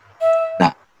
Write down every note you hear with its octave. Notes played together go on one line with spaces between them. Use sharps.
E5